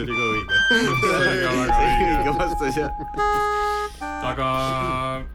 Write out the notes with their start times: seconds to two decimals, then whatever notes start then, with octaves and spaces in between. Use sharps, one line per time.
0.12 D6
0.50 G6
0.90 D6
1.20 G#6
1.69 G#5
3.18 G#4
4.01 D4 G5